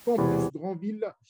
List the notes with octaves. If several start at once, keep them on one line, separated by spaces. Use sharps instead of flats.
E1 E2 C3 E3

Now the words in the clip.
Campus Grandville